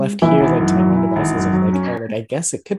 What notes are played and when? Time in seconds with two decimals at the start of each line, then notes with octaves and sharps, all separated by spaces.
0.22 E3 E4
0.41 G#1
0.60 F#2
0.78 F#3
0.97 E4
1.16 G#1
1.35 F#2
1.53 F#3
1.73 C#4